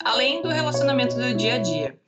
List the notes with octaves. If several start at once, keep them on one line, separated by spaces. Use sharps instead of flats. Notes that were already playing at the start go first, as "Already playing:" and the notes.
Already playing: E4
C#5
B2
C#5
B2
E4
E4